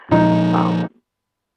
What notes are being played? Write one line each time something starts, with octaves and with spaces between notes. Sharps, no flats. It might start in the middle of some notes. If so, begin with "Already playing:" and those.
A#2 F3 G#3 D#4